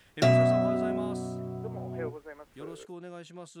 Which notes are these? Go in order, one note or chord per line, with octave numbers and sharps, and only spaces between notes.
F#2 B2 E5